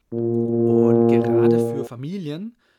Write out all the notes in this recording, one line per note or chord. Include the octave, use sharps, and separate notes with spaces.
A#2
A#2
A#2